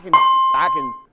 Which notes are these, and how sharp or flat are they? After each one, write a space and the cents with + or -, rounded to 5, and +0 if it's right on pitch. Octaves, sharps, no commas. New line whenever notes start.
C6 +15